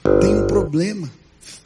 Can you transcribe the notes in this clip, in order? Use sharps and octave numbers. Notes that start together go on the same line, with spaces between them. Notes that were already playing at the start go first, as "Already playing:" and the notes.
G1